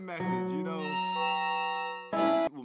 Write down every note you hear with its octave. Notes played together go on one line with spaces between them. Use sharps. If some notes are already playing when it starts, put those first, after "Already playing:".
F#3
A#5 E6
B4 G5 C#6
C#4 D4 E4 B4 E5